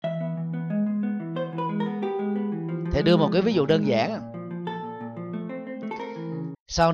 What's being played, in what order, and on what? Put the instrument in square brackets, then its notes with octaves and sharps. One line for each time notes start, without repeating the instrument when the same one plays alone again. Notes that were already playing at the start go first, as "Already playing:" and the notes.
[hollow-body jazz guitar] E3 E5
B3
E3
B3
G#3
G#3
B3
E3
B3 C5
E3
B4
G#3
A#4
B3
B3 G4
G#3
B3
E3
F3
F3
G#3
F3
A#2
A#2
G#3
A#2
A#2
A#2
F3
F3
A#2 A4
A#2
A#2
F3
A3
C4
C4
A3
A4
C4 A#4
E3
C#3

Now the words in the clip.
Thầy đưa một cái ví dụ đơn giản. Sau